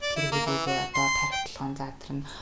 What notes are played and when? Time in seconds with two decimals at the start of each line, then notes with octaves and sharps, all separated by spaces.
0.02 D5
0.16 E4
0.32 A#3
0.46 E3
0.67 F#4
0.95 C6
1.32 G5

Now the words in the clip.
тэр хэрээрээ одоо тархитлогон задрна.